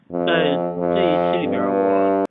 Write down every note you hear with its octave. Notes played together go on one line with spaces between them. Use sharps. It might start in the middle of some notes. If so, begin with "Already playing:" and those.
F2
F2
G2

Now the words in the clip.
在这一期里边，我